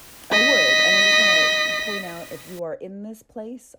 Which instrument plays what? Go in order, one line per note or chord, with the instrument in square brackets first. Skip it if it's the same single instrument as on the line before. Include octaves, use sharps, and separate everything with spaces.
[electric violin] D#5 B6